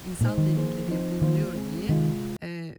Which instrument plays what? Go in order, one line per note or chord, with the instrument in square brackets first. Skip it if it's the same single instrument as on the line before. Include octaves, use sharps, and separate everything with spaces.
[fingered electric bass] A#2 [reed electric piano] G#3 D#4 C5
[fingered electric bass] D#3
[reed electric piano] F3 A#3 G#4 C5
F3 C4 D#4 C5
[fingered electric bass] D#3 [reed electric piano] A#3 F4 C5
[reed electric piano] G#3 C4 G#4
[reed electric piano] C3 G#3 F4 [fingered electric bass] D#3